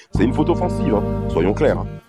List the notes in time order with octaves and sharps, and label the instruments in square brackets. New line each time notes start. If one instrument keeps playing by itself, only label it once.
[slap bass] G#1 [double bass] G3 A#3